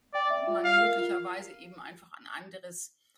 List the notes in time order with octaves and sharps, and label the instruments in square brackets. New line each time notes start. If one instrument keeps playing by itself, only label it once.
[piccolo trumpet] D5 [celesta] G5
[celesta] E5
F4
[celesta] F4 [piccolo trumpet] F5
[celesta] A#4
F4